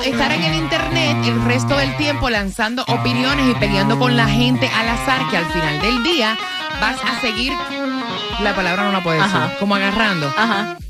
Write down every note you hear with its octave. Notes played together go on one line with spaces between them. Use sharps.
A#2
C3
F3
D#3
C#3
C3
C3
A#2
C3
C3
A#2
C3
A#2
C3
C#3
C3
C3
C#3
A#2
C3
D#3
C4
D#4
D#4
F#4
G#4
A#4
F#4
G#4
F#4
G#4
F#4
D#4
D#4
C#4
C4
C4
G#3
A#3
G#4
F#4
F4
C#4
C#4
C4
A#3
F#3
G#3
A#3
C#4
D#4
G#4
F#4
F4
F4
C#4
D#4
C#4
C4
C4
C#4
D#4
F4
F4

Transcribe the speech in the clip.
estar en el internet el resto del tiempo lanzando opiniones y peleando con la gente al azar que al final del día vas a seguir, la palabra no la puedo decir, Ajá. como agarrando. Ajá.